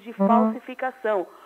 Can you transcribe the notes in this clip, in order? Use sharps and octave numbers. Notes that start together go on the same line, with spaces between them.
G3
A3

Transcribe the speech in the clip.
de falsificação.